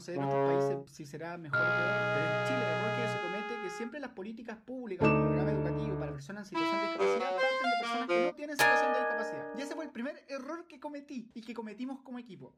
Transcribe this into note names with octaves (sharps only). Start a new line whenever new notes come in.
C#3
B1 G#4 D#5 F6
D2 A3 D4 D#4 D6 E7
E4
G2
F#3
C5
F5
A#3
F3
D4 A#4 D#5 G#5